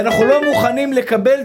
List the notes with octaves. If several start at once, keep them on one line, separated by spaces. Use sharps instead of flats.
E5
G#4
G4
D5
E5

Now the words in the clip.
אנחנו לא מוכנים לקבל